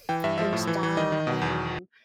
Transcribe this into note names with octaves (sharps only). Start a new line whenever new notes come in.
E3 G5
G2 E5
F3 E5
A2
E3
E3
D#3 D#5
D#3
B2
E2